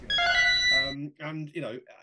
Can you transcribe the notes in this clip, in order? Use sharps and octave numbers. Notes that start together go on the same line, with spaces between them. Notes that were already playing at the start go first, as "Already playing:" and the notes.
G#6
F5
F#6
B6